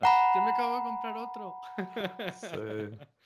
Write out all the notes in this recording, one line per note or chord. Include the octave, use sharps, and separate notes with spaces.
F#5 A#5 B5